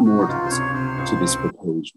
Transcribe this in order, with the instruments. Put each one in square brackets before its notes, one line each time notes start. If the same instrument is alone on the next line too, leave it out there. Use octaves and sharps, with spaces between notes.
[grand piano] C3 [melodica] F#4
[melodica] D#4
[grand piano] C#2 [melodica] F4
[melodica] C5
[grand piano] C3 [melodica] C#5
[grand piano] C3 [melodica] C5
[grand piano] C#2
C4